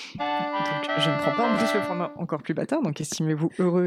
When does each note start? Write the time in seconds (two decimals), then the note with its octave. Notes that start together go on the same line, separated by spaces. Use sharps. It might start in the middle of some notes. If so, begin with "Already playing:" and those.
0.20 D4 F#5 A5
0.54 G5 B5
0.88 D4 E5 G5
1.23 E5
1.33 D5
1.43 C5 E5
1.57 E5 G5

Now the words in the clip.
Donc, je ne prends pas en plus le format encore plus bâtard, donc estimez-vous heureux